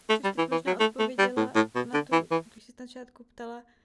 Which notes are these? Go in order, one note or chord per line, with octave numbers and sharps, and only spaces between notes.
A3
G3
E3
E3
F#3
A3
A3
G3
A2
A2
B2
D3
E3
E3